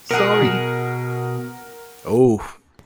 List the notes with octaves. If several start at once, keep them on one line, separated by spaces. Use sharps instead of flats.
B2 G#4 A#4 F#5